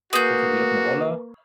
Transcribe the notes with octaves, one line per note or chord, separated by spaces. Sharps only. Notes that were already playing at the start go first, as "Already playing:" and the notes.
A#3 F#4 G#4 B4 G6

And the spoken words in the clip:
präferierten Roller